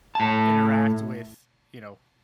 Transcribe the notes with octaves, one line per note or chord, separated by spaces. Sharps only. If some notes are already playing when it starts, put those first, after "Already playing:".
A2 A5